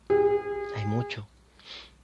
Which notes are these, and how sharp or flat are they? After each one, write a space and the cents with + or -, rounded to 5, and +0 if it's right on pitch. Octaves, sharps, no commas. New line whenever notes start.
G#4 -30